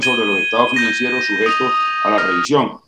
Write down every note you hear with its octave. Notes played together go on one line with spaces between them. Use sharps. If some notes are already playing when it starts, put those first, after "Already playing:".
G#6 D#7 G7
G6 A#6 D#7
D#6 A#6 F7
F6 A#6 F7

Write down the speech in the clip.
sobre los estados financieros sujetos a la revisión.